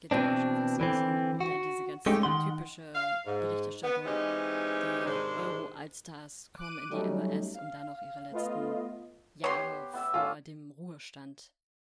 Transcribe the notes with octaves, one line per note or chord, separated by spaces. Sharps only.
B2 E3 C4 D4
D3 E3 C4
F#4
G#3 A3 C#4 D#4 G4
D#3 F#5 C6
F5
G#2
B3
E3 G#3 C4 C#4 D#4 G4
G#2 C3 D#3 G#3 D4 C5
D6 F#6 D7 D#7
F#3 G3 A3 C#4 D#4
F5
A3 B3 F4 D#5
B3 G4 C#5 C6
B3 E5 E6
A3 C#4 F4